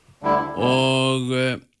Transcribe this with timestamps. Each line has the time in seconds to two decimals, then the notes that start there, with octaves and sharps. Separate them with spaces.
0.22 D2 D3 G3 E4
0.56 D2 D3 G3 E4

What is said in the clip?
og, eh,